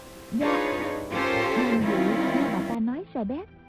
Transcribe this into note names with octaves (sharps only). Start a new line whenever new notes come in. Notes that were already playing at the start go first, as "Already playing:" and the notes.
D4 D#4 F4 G#4 B4 C#5
C#4 F4 G4 A4 A#4 C5
D#3 G3 C4 C#4 E4 F4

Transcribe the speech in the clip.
dạ. Đoàn dự nghe bà ta nói sai bét,